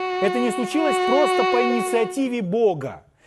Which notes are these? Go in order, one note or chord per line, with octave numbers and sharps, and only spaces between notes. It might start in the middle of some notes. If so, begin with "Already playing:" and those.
Already playing: F#4
F#4